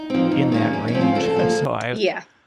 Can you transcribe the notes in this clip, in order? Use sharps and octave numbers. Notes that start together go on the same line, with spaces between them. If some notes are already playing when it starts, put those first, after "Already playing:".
Already playing: D#4
F3 C4
F2
D#3 A#3 C#4
F#2 C#4
C#4
F3 C4
F4
C#3 A4
F3 A#3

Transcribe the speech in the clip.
in that range. so I, yeah,